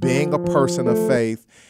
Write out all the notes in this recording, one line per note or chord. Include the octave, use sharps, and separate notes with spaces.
F3
F3
A3